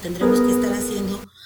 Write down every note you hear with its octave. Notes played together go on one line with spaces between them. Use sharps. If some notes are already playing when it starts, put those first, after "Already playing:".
B3 G#4 A#4